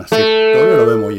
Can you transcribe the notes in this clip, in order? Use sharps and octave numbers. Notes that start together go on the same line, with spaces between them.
A3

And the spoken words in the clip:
a hacer, todavía lo vemos hoy